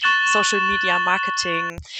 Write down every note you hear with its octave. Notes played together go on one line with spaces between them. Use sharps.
C#6 F#6 A6 E7 F#7 G7